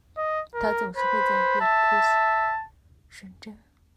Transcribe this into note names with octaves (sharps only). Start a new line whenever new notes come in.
D#5
A#4
B4 C5
E5 A5